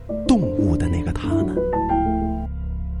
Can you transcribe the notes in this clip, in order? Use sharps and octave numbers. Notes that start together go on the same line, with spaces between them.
A3 D5
D4 C5
D3 C5
D4
D3
D3
D3
D3
E4
F#3 F#4
F#3 B4
A2 A5
A2 G5
A3
A3